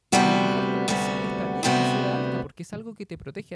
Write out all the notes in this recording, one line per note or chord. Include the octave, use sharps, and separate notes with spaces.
D2 C3 G3 B3 F#4
D2 C3 G3 B3 F#4
D2 C3 G3 B3 F#4